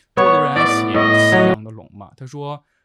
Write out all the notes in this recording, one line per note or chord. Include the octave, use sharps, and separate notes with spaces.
B3 C#5
A2 D5
A2 D#5
F#3